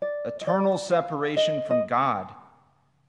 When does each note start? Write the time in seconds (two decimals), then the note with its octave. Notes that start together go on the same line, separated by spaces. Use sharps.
0.02 D5
0.41 D#5
0.47 D5
0.92 F5
1.37 D#5
1.71 D#5